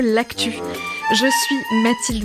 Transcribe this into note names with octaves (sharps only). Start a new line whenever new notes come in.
G2
F2
D6
A5
A#5
B5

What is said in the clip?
l'actu. Je suis Mathilde